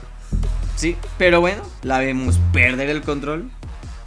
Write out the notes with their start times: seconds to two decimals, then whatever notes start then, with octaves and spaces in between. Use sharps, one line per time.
0.33 E1
2.27 F2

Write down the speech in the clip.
Sí, pero bueno, la vemos perder el control